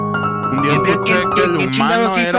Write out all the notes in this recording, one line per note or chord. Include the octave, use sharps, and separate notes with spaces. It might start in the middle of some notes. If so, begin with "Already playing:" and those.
Already playing: G#2 D#3 G#3 C#6
F6
E6
E6
D6
B2 G3 B3 C#6
C#6
E6
D#6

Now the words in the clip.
Un día ¿Y entonces escuché qué- que el humano chingados hizo?